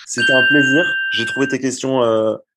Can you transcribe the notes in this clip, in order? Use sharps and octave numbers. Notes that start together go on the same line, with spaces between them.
G6 F7 G7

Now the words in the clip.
C'était un plaisir. J'ai trouvé tes questions euh,